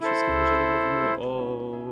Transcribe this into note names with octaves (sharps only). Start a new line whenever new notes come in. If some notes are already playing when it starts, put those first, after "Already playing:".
E4 A4 C5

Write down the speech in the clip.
wszystkim, jeżeli mówimy o